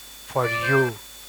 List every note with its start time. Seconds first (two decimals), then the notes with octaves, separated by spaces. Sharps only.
0.43 D5
0.63 C5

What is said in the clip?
for you.